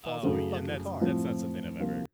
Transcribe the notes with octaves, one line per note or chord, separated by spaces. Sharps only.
F#2 C#3 A3
A2 F3 C4
C3 F3 A#3 F4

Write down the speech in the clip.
falls on oh, your fucking and that's, car. that's not something I've ever